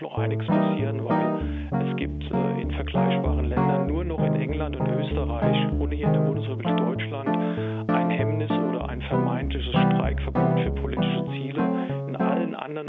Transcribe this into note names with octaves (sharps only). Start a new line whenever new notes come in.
A2
E3 G3 A#3 D#4
A2
E3 G3 A#3 D#4
D2
C#3 F#3 A#3
D2
C#3 F#3 A#3
D2
C#3 F#3 A#3
D2
C#3 F#3 A#3
D2
C3 D#3 G#3
D2
C3 D#3 G#3
D2
C3 D#3 G#3
D2
C3 D#3 G#3
A2
F3 A3 D4
A2
F3 A3 D4
A2
F3 A3 D4
A2
F3 A3 D4
C#2
C3 E3 G3 B3
C#2
C3 E3 G3 B3
C#2
C3 E3 G3 B3
C#2
C3 E3 G3 B3
C#3
F#3 A3 C4
C#3
F#3 A3 C4